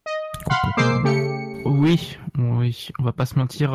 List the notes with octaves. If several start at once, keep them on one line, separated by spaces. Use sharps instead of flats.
D#5
F5 F#5 B5 C6 F6
G#3 A#3 C5 D6 E6 C7
C#3 A3 G4 C#7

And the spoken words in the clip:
Complètement. Oui, oui, on va pas se mentir.